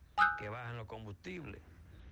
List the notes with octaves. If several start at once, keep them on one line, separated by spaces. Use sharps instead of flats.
G#5 D#6 E6 F#6 G6